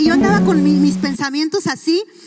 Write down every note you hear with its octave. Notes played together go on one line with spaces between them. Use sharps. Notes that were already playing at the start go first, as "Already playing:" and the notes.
A#3
C#4
A3
F3
F#3